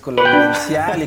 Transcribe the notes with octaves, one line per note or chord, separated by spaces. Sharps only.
B4
G5
D4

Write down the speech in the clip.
con lo vivencial y